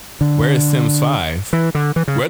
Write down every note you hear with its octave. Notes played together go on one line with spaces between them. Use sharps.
D3
E3
D3
E3
C#3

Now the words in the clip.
Where is Sims 5? Where